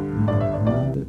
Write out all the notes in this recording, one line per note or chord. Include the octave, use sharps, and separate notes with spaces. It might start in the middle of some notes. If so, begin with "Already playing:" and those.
Already playing: G2 D3
G1 G2 D3 D5
E5
D5
C2 C3 E3 D5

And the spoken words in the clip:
Né? Nada